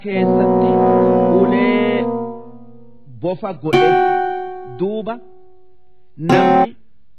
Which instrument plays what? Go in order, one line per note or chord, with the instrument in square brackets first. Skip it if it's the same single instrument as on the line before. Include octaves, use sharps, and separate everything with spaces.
[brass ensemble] B2 A#3 B3 [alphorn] F#3
[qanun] F#4 G5
F#3 C4